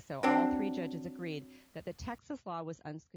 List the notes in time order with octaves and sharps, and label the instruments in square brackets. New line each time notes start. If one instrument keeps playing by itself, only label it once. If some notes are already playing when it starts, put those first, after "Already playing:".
[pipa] F#3 C4 D4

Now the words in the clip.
So all three judges agreed that the Texas law was un-